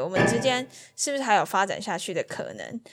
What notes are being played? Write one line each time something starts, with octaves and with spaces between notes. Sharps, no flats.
C2 A#2 E3 G3 D#4 A5